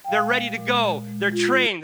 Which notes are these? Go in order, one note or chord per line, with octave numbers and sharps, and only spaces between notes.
G5
A#2 G#3 F5
A#2 G#3
A#2 G#3
F4